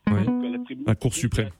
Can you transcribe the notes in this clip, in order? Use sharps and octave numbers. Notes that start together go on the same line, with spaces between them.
G#3
F#3
B3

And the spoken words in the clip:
Oui. Donc, la Cour suprême.